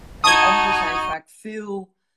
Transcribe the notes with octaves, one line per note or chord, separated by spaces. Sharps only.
D#4 F#4 A5 C#6 D#6 G#6 G7